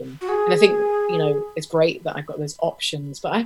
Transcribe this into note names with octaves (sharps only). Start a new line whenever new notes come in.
F#4
G#4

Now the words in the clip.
And and I think you know it's great that I've got those options, but I've